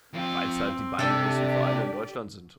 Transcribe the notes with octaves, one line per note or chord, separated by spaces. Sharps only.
F2 C4 F4
C3 D4 G4 A4 D5 G5